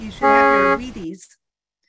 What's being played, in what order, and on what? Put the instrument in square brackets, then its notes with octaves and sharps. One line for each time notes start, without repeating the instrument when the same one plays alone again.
[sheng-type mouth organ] C#4 G#4